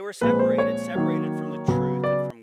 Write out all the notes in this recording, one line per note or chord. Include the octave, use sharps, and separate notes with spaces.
A#2 F3 G#3 C4 B4
C5
C#5
D#3 F#3 A#3
C#3 F#3 B3
D5